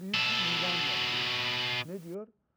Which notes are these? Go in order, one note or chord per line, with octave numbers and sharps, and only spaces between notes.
B2 A4